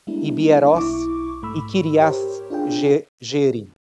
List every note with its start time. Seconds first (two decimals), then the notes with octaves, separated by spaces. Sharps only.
0.07 G3 G#3 A#3 B3 D4 E4
0.74 B1 E4 C#6 D6
1.42 G#2 A3 B5 E6
2.00 G4 A#4 C5 C#5
2.50 D4 F4 G#4 G5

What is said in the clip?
e Bieroth, e Kiriath Jearim.